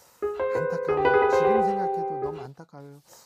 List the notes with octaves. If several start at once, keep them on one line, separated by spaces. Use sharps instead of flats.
G#4
C5
B4
G#4
G4
B4
G#4
B4
C5
G4
G4
G#4